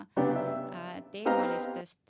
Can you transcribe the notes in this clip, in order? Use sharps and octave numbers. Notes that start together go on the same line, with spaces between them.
C#3 F#3 B3 D4 G4
E5
B3 C4 G4 D#5 F5 A#5